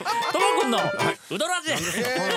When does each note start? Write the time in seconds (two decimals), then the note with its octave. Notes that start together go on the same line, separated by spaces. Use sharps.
0.09 A#4
0.22 A5 C6
0.40 A4 B4 G#5
0.60 G4
0.78 D5 F6
0.99 E4 G4 A4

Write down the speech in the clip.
「とも君のうどらじ」